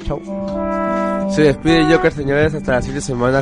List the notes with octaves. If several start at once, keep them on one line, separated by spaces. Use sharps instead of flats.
G3
E4
F#4